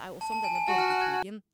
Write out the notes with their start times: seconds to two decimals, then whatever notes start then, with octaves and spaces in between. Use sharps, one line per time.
0.21 A5
0.32 A5
0.44 G#5
0.55 G#5
0.67 F#4 A5
0.78 F6
0.90 F#6
1.01 G#6